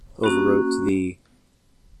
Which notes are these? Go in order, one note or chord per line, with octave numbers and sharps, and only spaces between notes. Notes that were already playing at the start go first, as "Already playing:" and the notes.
A#3 C#4 F#4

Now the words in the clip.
overwrote the